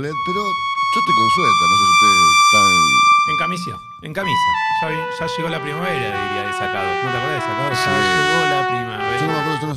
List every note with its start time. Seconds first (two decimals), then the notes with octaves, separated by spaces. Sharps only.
0.11 C#6
0.44 C#6
0.76 C#6
1.07 C#6
1.39 D6
4.23 B5
4.54 A5
4.85 B4
5.17 B4
5.48 G4
5.80 G4
6.12 F#4
6.44 F#4
6.75 G4
7.07 F#4
7.38 E4
7.70 F#4
8.96 G4
9.28 A4